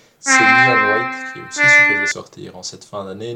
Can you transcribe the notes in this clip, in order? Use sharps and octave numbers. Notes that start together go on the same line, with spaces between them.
C4
D4